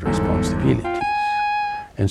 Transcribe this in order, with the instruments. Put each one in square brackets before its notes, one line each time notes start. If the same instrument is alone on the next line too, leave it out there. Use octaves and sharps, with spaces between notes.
[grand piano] G1 E2 G#2 [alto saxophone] A4
[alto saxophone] F4 [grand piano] G5
[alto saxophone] G#5